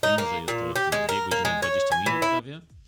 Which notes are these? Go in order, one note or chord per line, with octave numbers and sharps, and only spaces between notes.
D#4
A#3
A#2
G4
G#3
A#4
A#3
G#3
C#5
G#5
E3
E4